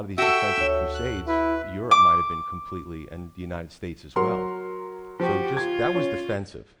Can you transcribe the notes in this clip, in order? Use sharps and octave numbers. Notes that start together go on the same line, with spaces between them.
F#4 A4 E5 G5 E6
D2 C#5
F#6
E4 B4
D6
F#3 A#4 C6
F3 F#4 G4
F4 G#6
C#4